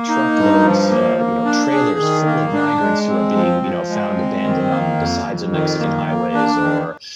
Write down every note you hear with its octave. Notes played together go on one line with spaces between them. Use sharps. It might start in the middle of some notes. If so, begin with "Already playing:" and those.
Already playing: A#3
D#4
G2
F3
A#3
A#3
D4
G#4
D#3
A#3
D4
G#3
C4
F3
F3
G#3
C4
D#3
A#3
F2
F2
D#3
A#3
A#3
D4
D#3